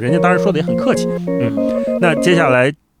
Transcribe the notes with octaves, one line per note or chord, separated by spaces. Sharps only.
F3 A#4 C#5
F3
A#3 C5
C#5
F3 G#4 C5
C#4 A#4 C#5
A#3 C5 D#5
C#5
A#3 C5 D#5
A#4 C#5
C#5
C#4 C5 D#5
A#4 C#5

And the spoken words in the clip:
人家当然说的也很客气。嗯那接下来，